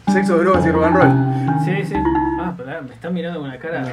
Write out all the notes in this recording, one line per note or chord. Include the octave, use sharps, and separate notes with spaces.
G3 D4
F2 D4
E4
D#4
D4
C3 C#4
D#3 D4
C#2 D#4
E4
D#4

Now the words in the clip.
Sexo, drogas y rock and roll. Sí, sí. Ah, pero me están mirando con una cara.